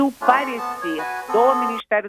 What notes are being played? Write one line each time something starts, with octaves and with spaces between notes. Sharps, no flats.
A3 C#4 D4 F4
C4 C#6
B3 A5
C#5
F#4 B4 G#5
B3 C4 A4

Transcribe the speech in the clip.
o parecer do Ministério